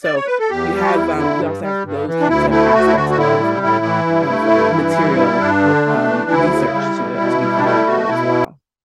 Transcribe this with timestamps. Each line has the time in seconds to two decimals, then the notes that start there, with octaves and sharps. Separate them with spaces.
0.03 D5
0.15 C#5
0.26 B4
0.39 A4
0.50 E2 G4
0.72 G3
0.84 F#4
0.95 E2 E4
1.17 D3 E4
1.39 G2
1.62 G3
1.84 G2
2.07 E3
2.20 D4
2.28 D2 E4
2.50 A3 E4
2.74 D2 F#4
2.87 E4
2.96 D3 F#4
3.10 F#4
3.18 A2 E4
3.41 G3
3.63 A2 E4
3.85 E3
4.07 G2
4.30 A3
4.51 G2
4.74 E3
4.96 G2
5.18 G3
5.41 G2 D4
5.64 D3
5.86 A3
6.08 E3
6.30 D2 E4
6.53 C#3
6.74 G3
6.97 B2
7.19 B2
7.42 G3
7.58 D4
7.64 A3 E4
7.86 B2 F#4
8.09 B2 E4